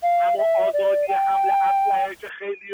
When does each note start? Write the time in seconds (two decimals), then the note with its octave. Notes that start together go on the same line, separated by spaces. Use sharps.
0.03 F5
0.38 E5
0.73 D5
1.08 G5